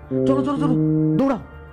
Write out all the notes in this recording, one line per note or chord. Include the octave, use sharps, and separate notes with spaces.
C3
D#3